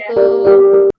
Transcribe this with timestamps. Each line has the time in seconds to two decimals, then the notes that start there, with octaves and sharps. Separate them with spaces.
0.17 G4 A#4 D5
0.45 G4 A#4 D5
0.73 G4 A#4 D5